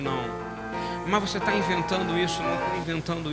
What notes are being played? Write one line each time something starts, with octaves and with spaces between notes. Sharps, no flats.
F3 A4
F3
A2
A2
F3 A#4
F3
F3
F3
A2 A#4
C5
A2 A#4
E3
A2
E3
E3
C3 D5
C5
E3 A#4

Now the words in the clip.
não? Mas você está inventando isso? Não estou inventando